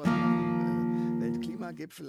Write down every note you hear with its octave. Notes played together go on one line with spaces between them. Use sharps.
D#2 F3 A#3 F5